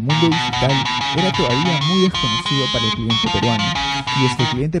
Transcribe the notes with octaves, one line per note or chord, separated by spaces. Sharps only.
A#2
B2
B2
A#2
B2
C#3
C#3
B2
B2
C#3
D#3
F3
G#3
F#3
F3
F3
F3
C#3
B2
D#3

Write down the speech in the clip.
mundo digital era todavía muy desconocido para el cliente peruano, y es que el cliente